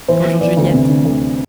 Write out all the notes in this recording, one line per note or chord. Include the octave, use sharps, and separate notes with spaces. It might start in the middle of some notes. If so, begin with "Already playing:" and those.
E3 C5
E3
E3 D5
D2
C3
D2
D2